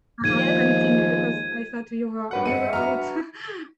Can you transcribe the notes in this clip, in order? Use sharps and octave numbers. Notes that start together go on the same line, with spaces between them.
D#2 F3 G#3 G#6 D#7
G2 F#3 B4 F#5
G2 G#3 E5 F#5 C#7 D#7
B3 D4 F#4 A#5 F6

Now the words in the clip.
Uh-huh, yes, Continue because I thought you were you were out.